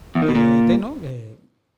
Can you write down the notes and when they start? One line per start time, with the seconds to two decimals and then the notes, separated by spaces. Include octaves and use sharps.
0.15 E2
0.22 D#3
0.28 B2
0.35 A#2